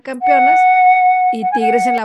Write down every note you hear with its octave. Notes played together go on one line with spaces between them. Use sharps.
F#5
F#5
G#5
F#5